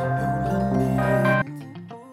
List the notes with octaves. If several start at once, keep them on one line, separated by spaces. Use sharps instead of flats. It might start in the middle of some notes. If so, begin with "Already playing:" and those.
Already playing: C3 C5 F5
C2
G3
C3
G3 D#5 G5
G5 C6